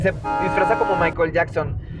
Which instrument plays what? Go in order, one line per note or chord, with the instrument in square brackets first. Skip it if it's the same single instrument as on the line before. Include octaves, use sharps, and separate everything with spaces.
[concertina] C#4 D#4 G#4 G#5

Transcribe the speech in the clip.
Se disfraza como Michael Jackson.